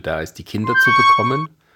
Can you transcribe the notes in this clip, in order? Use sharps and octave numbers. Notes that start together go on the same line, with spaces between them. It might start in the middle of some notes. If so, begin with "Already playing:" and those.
C6
G6
C#6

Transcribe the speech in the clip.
da ist, die Kinder zu bekommen.